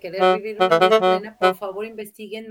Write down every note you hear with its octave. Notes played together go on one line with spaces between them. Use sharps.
F#3
F#3
E3
F#3
A3
F#3
F#3